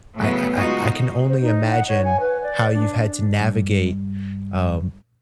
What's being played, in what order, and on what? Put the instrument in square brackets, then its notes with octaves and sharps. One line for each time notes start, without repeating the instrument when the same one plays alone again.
[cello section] A2 C#3 F#3 B3
G#3 D#4 F4 F#4
[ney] C5
D#4
F#5
C#5
G#5
B4
D5
D4
[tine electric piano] G2 G3